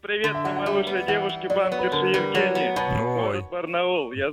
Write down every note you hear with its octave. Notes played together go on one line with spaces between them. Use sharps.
D3
E5
F#3 F#5
F#5
G3 E5
B3
E3 F#5
G3
F#3 D5
C#5
B3
B4
D3 A#4
G3 B4
F#3 C#5
B3
B2 C#5